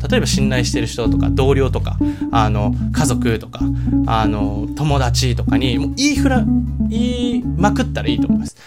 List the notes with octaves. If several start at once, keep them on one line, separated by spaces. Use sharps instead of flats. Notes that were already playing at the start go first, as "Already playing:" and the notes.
Already playing: B1 B2
G#3
F#3
G#3
D4
D4
G#1 F#2 D3 C#4
D4
D4
C#2 B2 C#4
B3
A3
B3
C#4
B3
B1 B2 C#4
B3
C#4
D4
C#4
D4
C#2 B2
B3
C#4
D4
C#4
C#2 C#3 C#4
A3
B3
A3
A3
B3
C#4
B3
D2 D3 C#4
C#4
D4
C#4
A3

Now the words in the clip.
例えば信頼してる人とか、同僚とか、あの、家族とか、あの、友達とかに、もう言いふら、言いまくったらいいと思います。